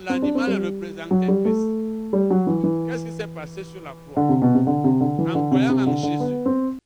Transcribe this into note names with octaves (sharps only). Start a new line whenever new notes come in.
C4
D4
C4
G3
F#3
G3
A3
G3
F#3
E3
E3
D3
C3
B2
C3
D3
C3
D3
E3
D3
C3
C3
D3
D3
B3
C4